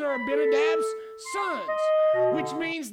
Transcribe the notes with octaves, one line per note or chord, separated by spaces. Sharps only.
B5
A4
C6
D#5
B2
D3